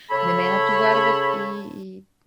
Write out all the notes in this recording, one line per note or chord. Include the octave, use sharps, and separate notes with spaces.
C#3 A4 C#5 B5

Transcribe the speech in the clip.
не ме натоварват и, и